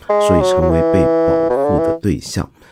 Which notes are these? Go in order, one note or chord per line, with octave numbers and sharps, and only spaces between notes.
G#3
F#3
F#3
E3
B2
C#3
D3
E3